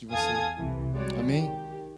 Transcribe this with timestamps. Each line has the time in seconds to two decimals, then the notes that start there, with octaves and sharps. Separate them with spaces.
0.11 E2 A4 F5 G#5 D#6 G#6
0.58 C2 C3 E3
0.94 G3 G#3 F#4 C#5 D5
1.29 D#3 G4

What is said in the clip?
de você. Amém?